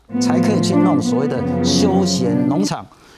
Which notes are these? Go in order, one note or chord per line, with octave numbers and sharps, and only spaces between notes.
A2 F3 B3
D4
B3
F#2 C#3 F3
D4